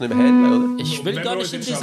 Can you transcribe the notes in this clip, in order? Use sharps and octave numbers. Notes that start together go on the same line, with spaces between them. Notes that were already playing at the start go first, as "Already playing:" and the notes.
B3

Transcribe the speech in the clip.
nicht mehr handeln, oder? ich will gar nicht in dieses...